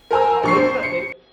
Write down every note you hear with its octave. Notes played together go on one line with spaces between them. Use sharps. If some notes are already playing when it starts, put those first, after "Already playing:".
A#4 C5 G#5 A#5 E6
A#1 C#6 C7
C5
C#7